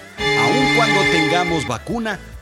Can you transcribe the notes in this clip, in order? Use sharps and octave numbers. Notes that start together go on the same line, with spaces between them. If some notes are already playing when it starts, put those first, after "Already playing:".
D3 G#4 D6 A6 C7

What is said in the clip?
aun cuando tengamos vacuna,